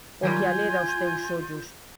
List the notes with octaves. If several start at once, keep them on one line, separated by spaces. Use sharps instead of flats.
D#3 F#3 G3 F4 G#5 G6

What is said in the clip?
o que aleda os teus ollos